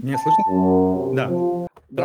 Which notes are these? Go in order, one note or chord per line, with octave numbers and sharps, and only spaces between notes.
A5
F#2
C3
F3